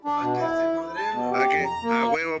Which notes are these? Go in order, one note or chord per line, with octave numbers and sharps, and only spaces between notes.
D4
B2
E4
A5
B2
G4
F2
A#5
A#3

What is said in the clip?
a que se madreen la. ¿A qué? A huevo.